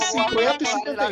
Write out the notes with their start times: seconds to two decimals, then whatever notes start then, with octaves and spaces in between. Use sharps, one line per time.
0.02 F#4
0.18 E4
0.28 F#4
0.38 E4
0.48 D4
0.65 B3